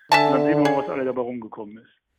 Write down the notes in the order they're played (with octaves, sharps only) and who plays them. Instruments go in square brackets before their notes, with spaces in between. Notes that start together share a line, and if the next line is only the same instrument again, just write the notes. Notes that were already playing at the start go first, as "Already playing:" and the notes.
[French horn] D3 [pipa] E5 G#5 A5
[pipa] G#4